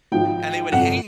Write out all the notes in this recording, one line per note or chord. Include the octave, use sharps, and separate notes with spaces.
G#1 G#2 F3 G5
G1 F2 C3 F#5